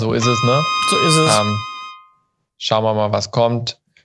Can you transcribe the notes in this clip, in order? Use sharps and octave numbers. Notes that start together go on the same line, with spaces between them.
C6 D#6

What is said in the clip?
so ist es, ne? So ist es. Ähm, schauen wir mal, was kommt.